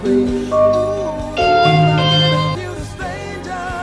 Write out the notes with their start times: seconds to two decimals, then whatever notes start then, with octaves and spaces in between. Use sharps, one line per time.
0.05 B3 G4
0.51 D#5 C#6 D6
1.38 F#4 A4 C5 F5
1.65 A#2 D3 D#3
1.99 C5